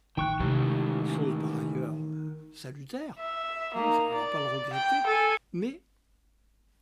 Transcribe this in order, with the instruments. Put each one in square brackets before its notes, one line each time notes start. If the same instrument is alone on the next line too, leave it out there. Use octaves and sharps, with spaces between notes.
[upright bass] A1 [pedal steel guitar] D#3 C#6 F#6 [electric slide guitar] G5
[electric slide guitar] A2 E3 G4 [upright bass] C3 G#3
[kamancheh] E5
A#3 D#4
D5
G5
A4 G#5